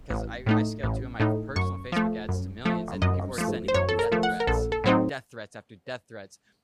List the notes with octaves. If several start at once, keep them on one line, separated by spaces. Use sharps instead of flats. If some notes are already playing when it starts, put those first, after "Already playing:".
A1
A2 A3 D#4
A1
A2 A3 D#4
F#2 C#6
F3 A3
F#2
F3 A3
F#2 D#5
F3 A3
C5
F#2 C#5
A4
A#4
F3 A3
F#5
A#4
A#1 A4
A4
A2 F#3 C4 D#4 C5